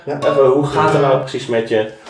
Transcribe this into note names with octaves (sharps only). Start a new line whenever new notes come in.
C#5
A2 E3 G#4
D3 G#3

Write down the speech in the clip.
Ja. Even, hoe gaat het nou precies met je?